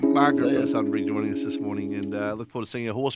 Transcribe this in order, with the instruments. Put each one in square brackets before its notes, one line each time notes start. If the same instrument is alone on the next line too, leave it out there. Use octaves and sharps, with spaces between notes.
[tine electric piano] C#4 D4 E4 G#4